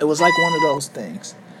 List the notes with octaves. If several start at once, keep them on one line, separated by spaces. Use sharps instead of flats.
B5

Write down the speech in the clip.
It was like one of those things.